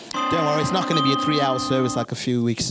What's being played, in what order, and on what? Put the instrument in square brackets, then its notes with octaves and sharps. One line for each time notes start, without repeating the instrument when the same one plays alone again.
[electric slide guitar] C4 D4 [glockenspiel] C6 D#6 C7
[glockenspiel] D#6 G7